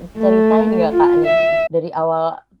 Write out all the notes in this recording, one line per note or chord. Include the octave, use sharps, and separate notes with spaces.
A3
F4
E5